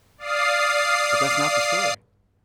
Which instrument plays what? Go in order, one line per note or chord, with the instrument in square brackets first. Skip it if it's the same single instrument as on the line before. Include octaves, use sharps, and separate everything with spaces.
[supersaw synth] D5 F5 D#6 C7